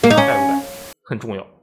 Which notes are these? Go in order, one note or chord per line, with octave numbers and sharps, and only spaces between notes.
A#3
D#4
C#4